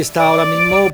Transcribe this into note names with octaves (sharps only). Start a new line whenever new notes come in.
D5